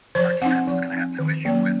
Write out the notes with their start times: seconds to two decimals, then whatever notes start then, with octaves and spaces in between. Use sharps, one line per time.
0.15 F3 C5
0.42 C4 F#5
0.46 D#4
0.67 F3
0.92 C4 D#4
1.19 D#3
1.45 F#3 A#3 C#4